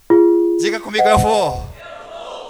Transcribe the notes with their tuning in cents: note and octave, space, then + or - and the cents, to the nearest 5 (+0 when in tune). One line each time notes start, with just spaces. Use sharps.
F4 -30 G#4 -10
C5 -40 D#5 +0 F#5 +5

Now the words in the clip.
Diga comigo, eu vou. Eu vou.